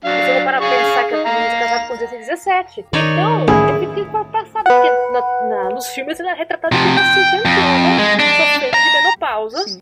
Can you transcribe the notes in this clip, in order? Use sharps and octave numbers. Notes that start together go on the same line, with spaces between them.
F#3 D4 F5
G#4 F5 C#6
D#4
F5 A#5
D#3 D#4 C#5 D5
A1 E4 G#4
B4 F#5
C3 F3
G5
F2
G#3
D4
A#5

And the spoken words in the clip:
Se você for parar pra pensar que a menina se casava com 16, 17. Então, eu fiquei quase passada, porque na- na- nos filmes ela é retratada como uma cinquentona sofrendo de menopausa, Sim.